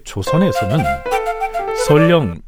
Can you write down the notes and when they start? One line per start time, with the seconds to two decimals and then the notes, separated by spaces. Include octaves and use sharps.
0.27 C5
0.55 F5
0.70 E5
0.77 G5
0.84 F5
1.06 B4
1.11 A4 G5
1.26 F5
1.40 G5
1.54 F5
1.59 G4
1.68 A4
1.78 B4
1.87 C5
1.96 D5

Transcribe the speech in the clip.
조선에서는 설령